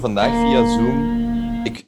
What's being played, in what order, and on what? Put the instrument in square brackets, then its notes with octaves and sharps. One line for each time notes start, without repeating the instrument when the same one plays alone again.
[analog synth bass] D1 [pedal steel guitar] A#3